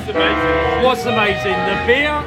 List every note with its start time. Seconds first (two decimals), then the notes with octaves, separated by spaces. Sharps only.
0.15 E3 F3 C4 D#4 B4
0.64 A#4 F#5
1.08 D#5
1.51 A#4 G#5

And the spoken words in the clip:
is amazing. What's amazing? The beer